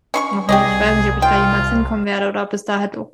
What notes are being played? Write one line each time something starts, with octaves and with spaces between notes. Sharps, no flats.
C#4 C6 C#6
C2 G4 G#4 D5 D#5
F4 G5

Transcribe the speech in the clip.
noch nicht. Ich weiß nicht, ob ich da jemals hinkommen werde oder ob es da halt auch